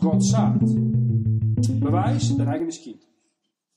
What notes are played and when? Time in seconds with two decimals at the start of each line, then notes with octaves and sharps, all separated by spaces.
0.02 F#3
0.13 B2 G3
0.29 B2
0.37 G#3
0.45 B2
0.55 G#3
0.61 B2 A3
0.76 B2
0.94 B2
1.09 A2
1.25 A2
1.41 A2
1.57 A2 B3
1.69 A2 C4
1.82 C#4
1.89 A2 D4
2.05 A#2 D4
2.22 A#2
2.30 C#4
2.37 A#2